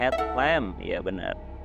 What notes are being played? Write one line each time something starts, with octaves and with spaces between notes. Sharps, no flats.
E5
E4 A4 F#5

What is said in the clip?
Headlamp, ya benar.